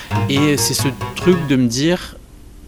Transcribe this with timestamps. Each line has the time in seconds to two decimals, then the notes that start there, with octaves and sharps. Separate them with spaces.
0.11 G#2
0.15 A#2
0.36 B2
0.58 A#2
0.79 B2
1.01 B2
1.21 C#3
1.32 C#3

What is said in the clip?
Et c'est ce truc de me dire,